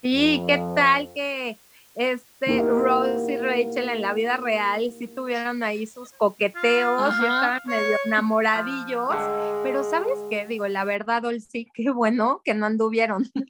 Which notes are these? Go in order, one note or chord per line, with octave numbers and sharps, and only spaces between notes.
F2
A#3 B3 D#4 E4 G4 A#4
F4
F5
C#5
F3
G2 D3 G#3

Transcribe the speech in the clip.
Sí, ¿qué tal que este Rose y Rachel en la vida real sí tuvieron ahí sus coqueteos y estaban medio enamoradillos, pero ¿sabes qué? Digo, la verdad, sí, qué bueno que no anduvieron,